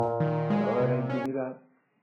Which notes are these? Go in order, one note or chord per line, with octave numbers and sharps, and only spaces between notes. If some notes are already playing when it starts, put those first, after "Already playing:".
Already playing: A#2
D#3
G#3
C3
C#4